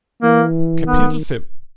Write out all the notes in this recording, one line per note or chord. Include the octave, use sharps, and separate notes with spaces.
E3 A#3
D#3 B3